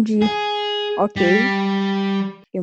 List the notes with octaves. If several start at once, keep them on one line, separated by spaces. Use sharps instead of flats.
G#4
G3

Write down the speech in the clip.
de, ok, eu